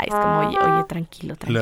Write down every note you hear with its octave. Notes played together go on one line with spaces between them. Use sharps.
G#3
G4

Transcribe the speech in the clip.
Es como, oye, oye, tranquilo, tranquilo.